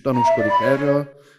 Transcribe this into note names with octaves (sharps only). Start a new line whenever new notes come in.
A#5
E5
D5
B5
C#5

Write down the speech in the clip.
tanúskodik erről,